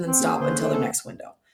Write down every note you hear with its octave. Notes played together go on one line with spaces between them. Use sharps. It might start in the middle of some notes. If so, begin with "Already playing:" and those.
C4
A#3 C#4 G#4
D3 B4 C5
A3
B3 A4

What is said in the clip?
then stop until their next window.